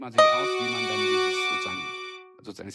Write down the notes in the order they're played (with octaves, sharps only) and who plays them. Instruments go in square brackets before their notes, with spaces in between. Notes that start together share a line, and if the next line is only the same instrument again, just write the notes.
[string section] F#4 D6 [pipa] D#5